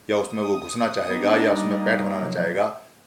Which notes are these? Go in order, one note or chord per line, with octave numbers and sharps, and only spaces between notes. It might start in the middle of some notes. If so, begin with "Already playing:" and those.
D#6
B3 D4 D#4 G4 D5
G3 A#3
C3 F3 F#3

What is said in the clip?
या उसमें वो घुसना चाहेगा, या उसमें पैठ बनाना चाहेगा,